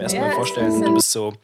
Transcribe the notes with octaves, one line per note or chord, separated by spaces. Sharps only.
F#3
G3 E5
B4
A3 E4
G3
E4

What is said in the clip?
ersten Ja, Mal vorstellen und bisschen- du bist so.